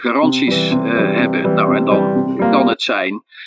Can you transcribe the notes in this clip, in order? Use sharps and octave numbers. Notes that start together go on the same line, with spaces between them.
C3
E3 G3
C3
E3 G3
C3
E3 G3
C3
E3 G3
C3
G3 A#3 F4